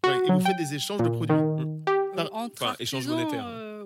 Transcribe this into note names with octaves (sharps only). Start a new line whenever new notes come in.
F#4
F#3
G5
A#2
D#3
G4